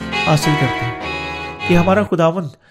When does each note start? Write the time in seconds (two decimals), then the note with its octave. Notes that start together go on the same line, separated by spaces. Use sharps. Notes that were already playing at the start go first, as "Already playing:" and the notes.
Already playing: D2 C3 F3
0.12 F#4 G#4
0.41 D#2 D#3 E4 F#4
1.00 D#2 C#3 E3 F#4 G#4
1.59 G2 D#3 F#4 G#4